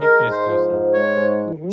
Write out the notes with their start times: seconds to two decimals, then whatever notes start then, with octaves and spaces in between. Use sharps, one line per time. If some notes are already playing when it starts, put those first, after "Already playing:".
0.01 G#3 A#4
0.24 G#2
0.32 C5
0.46 F3
0.69 G#2
0.92 G#3 C#5
1.15 G#2